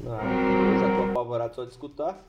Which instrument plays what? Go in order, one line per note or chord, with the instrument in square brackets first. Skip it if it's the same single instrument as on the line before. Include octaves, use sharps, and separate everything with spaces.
[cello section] F#3 G3 C4 [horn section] A#4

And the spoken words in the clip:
Ah, não, eu já tô apavorado só de escutar.